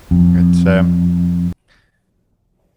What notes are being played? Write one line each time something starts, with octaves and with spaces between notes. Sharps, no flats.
F2